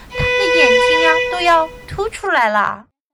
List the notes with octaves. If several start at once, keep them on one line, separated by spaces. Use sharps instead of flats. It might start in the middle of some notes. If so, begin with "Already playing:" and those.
B4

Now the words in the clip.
他们的眼睛呀，都要凸出来了。